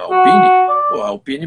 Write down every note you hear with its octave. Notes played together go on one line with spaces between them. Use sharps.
F#4
D5